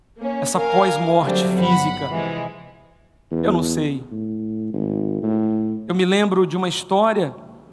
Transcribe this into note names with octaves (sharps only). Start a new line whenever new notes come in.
A#3 C#4
A#4 F5 G#5
D3 F#3 G3 A3 C4
G1 F#5 B5
C3 E3 F3 G#3
E2
A2
G#1
A2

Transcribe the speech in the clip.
essa pós-morte física. Eu não sei. Eu me lembro de uma história